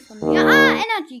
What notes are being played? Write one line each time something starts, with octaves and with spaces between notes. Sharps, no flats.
D#2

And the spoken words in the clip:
von mir. Ah, Energy,